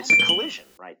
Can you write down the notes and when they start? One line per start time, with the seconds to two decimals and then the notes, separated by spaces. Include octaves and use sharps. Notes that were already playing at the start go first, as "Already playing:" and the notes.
0.10 D7
0.19 G7
0.29 F#7